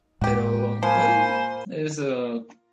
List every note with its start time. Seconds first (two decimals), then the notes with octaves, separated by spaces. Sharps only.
0.21 A2 G#3 F#4 G4
0.83 F3 A#3 C5 G#5 B5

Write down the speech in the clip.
Pero bueno, es uh,